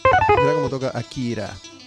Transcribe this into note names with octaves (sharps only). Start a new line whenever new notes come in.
C5
F#5
A5
G#4
B4